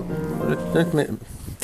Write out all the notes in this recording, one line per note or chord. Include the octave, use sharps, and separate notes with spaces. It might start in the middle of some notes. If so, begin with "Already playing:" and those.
Already playing: F1
D#3
A#3
C5
F2
C5